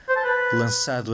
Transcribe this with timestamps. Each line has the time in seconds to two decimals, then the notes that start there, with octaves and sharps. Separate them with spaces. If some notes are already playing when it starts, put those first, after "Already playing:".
0.09 C5
0.16 A5
0.24 B4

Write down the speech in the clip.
lançado